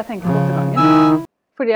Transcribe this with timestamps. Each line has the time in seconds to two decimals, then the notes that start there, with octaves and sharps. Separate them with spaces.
0.21 C#3 F3
0.77 D#3 E4 G#5 E6